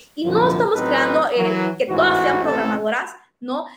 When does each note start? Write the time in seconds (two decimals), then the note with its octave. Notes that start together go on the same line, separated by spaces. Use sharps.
0.25 C2 F#2 A#2 D3 F3
0.75 A1 A2 F#3 C4 D#4 B4
1.37 E3 F#3
1.89 A1 G#2 E3 F#4
2.44 A1 C3 A4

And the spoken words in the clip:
Y no estamos creando eh, que todas sean programadoras, ¿no?